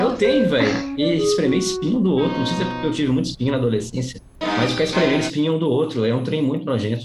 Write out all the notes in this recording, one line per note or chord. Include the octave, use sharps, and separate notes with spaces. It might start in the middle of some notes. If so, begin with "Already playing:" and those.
C5
C#4
D5
G#4
F#4
B2 F3 C#4 D#4
G2 B3 D#4
G4
B2 D#3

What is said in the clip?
Eu tenho, velho. E espremer espinho do outro. Não sei se é porque eu tive muito espinho na adolescência, mas ficar espremendo espinho um do outro é um trem muito nojento.